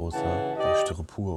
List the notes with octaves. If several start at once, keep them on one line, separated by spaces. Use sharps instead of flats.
C#3 E3 F#5 A5
G4 D5 D#5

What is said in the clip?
aussah, war Styropor